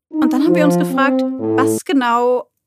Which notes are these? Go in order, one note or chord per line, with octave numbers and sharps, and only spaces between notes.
D#4
F3
C4
A2